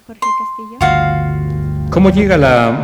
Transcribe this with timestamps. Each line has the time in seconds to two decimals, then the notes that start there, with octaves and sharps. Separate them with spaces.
0.22 C6
0.81 G1 D2 C#3 F4 F#4 F5